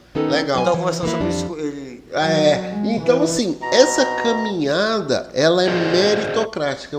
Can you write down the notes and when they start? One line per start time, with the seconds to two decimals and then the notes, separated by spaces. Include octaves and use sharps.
0.15 D#3 B3 C#4 D#4 A4
0.54 F#3 G#5
0.74 E3
1.03 E3 A#3 E4
1.21 F2 G3 D4
2.22 F#3
2.71 G#3
3.01 E3
3.62 B2 A#5
5.68 F#4 G#4 C5 D5 D#5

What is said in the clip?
Legal. Eu tava conversando sobre isso com ele. É, então assim, essa caminhada, ela é meritocrática.